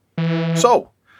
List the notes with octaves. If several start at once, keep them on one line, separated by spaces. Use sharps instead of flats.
E3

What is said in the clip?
So,